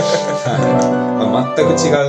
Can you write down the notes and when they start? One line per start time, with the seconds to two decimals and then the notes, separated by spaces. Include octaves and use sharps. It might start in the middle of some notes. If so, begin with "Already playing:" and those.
Already playing: D3 G3 D4 D5
0.57 B2 F#3 B3 D4 C5
0.66 D5
0.74 E5
0.91 F#5
1.16 D5
1.26 E5
1.43 D5
1.60 G2 E3 B3 C5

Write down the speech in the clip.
はい。まあ、全く違